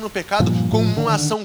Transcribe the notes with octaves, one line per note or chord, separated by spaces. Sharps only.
G2 A#2 F3
A2 F3
D3 D#3 D4